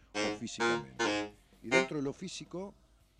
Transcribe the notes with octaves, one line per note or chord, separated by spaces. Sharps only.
G#2
A#2
A#2
G#2
C3